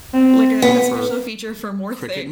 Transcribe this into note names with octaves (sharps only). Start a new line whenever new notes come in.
C4
B3